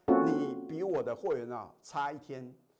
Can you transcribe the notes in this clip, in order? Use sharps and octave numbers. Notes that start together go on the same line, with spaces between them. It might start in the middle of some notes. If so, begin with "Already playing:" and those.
A#3 C4 C#4 F4 F#4 A4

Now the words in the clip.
你比我的货源啊差一天，